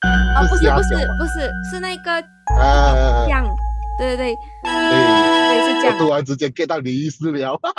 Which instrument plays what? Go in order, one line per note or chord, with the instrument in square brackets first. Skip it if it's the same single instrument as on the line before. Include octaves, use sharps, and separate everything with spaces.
[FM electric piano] A#1 F#3 F#5 F#6 G6
A1 G#5
[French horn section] B3 E4 [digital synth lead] A5 [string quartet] B5 E6 G#6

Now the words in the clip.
哦，是不是不是不是，是那个啊，酱。对对对对，对，是这样。我突然之间 get 到你意思了。